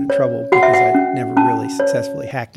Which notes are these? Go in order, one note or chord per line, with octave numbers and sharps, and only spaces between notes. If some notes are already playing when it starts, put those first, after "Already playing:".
Already playing: C#4
C#5
F#4 F#5
E5
F#5
C#4
C#4 A5
C#5